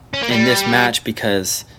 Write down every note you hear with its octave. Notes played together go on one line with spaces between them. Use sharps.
C#4
A#3
G3